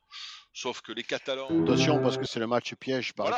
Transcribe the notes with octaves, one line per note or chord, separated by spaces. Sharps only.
E3
E2
C3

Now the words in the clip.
Sauf que les Catalans, Attention, parce que c'est le match piège par voilà.